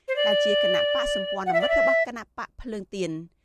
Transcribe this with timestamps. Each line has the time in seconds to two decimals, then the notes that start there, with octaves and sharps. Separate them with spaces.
0.08 C5
0.16 D5
1.46 F#5
1.53 E5
1.61 D5
1.69 E5